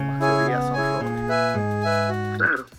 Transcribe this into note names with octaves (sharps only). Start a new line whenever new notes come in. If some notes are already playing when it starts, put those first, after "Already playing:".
Already playing: C#3
E4 G#4 C#5 G#5
B3
E4 G#4 C#5 G#5
A#2 G#4
B4 E5 G#5
G#2 G#4
B4 E5 G#5
F#4